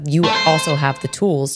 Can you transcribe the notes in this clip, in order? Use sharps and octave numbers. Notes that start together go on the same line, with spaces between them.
A3
A4
C5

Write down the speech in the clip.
you also have the tools